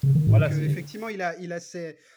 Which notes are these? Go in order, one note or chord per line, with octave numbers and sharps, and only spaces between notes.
C#3
D#3
A2
D3